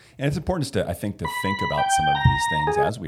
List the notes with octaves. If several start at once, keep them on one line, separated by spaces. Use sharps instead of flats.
B5
G5
A#5
G#4